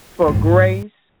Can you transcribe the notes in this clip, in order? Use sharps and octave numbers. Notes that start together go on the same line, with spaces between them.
F2
A2
G#2